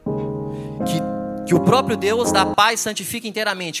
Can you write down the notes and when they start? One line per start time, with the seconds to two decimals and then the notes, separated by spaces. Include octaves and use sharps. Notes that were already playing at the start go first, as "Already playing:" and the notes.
0.06 D#2 C#3 G#3
0.79 G#2 F3 C4 F4
1.52 G2 G3 C#4 F4
2.24 F2 D#3 G#3 C4 D#4